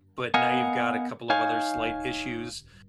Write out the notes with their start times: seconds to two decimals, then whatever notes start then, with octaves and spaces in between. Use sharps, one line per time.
0.34 B3 A#4 D#5 F5 F#5 G#5
1.30 D#4 C#5 F5 G#5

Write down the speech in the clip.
but now you've got a couple of other slight issues